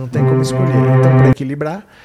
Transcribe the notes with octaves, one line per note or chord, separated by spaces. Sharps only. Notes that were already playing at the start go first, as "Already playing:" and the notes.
C3
C3